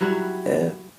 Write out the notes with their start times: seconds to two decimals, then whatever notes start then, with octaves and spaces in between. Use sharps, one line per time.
0.01 F#3 G3 E4 F#4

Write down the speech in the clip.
äh,